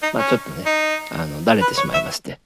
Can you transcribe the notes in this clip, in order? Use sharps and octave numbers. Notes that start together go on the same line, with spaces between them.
D#4
C#4
D#4
B4
C#5
E5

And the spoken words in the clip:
まあちょっとねあのだれてしまいまして。